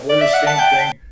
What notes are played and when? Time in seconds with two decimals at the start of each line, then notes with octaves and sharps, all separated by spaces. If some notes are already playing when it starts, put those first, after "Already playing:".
0.09 D5
0.21 E5
0.34 F#5
0.47 A5
0.59 G5